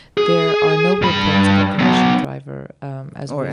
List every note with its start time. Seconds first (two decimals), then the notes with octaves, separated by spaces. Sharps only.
0.17 G#4
1.02 G2 B5
1.79 F#3 B3